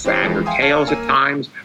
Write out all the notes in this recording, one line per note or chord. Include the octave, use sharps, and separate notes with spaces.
E3 C4 G4 C#5 C7
F2 E3 F3 G#3
E5 F5 G5 G#5 C6 D#6
C#5 F5 A5 F6
A#3 G#5 E6 D#7